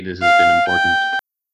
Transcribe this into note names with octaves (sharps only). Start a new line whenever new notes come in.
F5
G5